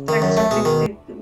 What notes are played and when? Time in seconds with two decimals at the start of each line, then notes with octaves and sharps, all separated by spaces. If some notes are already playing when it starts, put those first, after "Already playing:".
Already playing: C#3
0.08 D#3
0.22 F#2
0.37 A3
0.51 B2 G#3
0.65 D#3